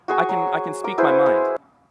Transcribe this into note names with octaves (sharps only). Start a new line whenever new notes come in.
F#4 G#4 C#6
F#3
A#4 D6
E4 G#4 B4 C5
G#3